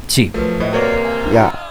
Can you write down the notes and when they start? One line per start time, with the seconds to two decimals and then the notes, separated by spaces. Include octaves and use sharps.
0.34 F3 F#3 A3 A#4 B4
0.60 A2 C5 D#5 E5
0.73 C3 A#3 F#4 B4 C#5 D5
1.05 G#5
1.34 D2 F#4 A#5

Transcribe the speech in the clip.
Sí. Ya,